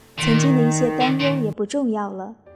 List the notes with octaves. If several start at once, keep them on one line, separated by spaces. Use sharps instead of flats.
A#2 D#3
D3
A#2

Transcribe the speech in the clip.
曾经的一些担忧也不重要了，